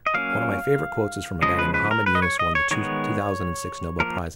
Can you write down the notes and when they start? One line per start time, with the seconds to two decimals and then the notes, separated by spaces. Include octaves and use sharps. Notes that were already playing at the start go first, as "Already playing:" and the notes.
0.06 D#5
0.14 F#3 A#3 C#4 F5
1.42 C#3 F3 G#3 D#5
1.59 B4
1.74 B4
1.91 A#4
2.06 B4
2.15 D#5
2.22 C#5
2.39 D#5
2.55 C#5
2.71 D#3 G#3 B3 C#5
4.00 F3 A#3 A#4